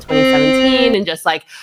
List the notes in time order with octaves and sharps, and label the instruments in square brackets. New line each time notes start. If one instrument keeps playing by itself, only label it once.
[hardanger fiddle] C4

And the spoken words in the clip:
2017, and just like